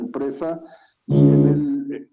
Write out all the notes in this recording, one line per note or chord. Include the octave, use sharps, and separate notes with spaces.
C#2 D3